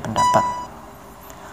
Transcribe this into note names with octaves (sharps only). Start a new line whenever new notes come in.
B5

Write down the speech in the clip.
pendapat.